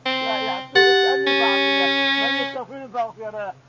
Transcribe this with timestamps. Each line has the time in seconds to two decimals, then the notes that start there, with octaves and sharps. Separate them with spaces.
0.06 C4
0.75 G4 F#5 A6
1.27 C#4